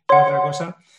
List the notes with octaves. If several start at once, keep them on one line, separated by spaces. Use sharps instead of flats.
C#5 F#5 C6